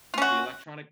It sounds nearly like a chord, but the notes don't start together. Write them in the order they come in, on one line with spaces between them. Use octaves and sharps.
F4 C#4 F#4